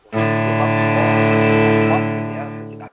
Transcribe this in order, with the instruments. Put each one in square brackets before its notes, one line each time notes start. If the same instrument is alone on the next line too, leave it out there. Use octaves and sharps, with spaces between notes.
[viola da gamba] A2 D3